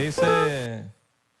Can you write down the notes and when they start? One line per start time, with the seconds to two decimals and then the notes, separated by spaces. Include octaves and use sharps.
0.18 C5
0.23 G#4
0.27 A4